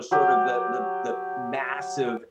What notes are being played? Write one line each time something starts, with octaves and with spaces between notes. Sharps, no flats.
F#3 G4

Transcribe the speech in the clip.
sort of the the, the massive